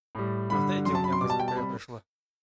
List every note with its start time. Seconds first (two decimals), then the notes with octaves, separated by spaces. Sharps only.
0.15 A2 G3
0.50 G2 D3 G3 B5
0.85 F#2 F#3 C6
0.95 A5
1.04 B5
1.13 C6
1.21 B2 G3 D6
1.30 A5
1.40 G5
1.48 A5
1.57 C3 G3 B5